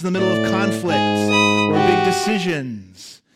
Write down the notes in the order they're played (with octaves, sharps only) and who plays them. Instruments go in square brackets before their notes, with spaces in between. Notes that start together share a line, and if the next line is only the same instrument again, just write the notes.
[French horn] A2 [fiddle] D5
[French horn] G#2 [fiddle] G#4
[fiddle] B5 D#6
F#4 G4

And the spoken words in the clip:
in the middle of conflicts or big decisions